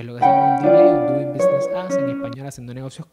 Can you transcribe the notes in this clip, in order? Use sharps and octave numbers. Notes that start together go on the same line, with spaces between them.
C#4 F#5 G5 B5
D4 F4 D5
C#5
C#4